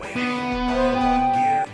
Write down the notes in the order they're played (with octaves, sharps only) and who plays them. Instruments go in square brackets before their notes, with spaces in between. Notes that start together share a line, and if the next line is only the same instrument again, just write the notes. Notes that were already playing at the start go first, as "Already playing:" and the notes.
[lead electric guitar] B3
[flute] C5
G5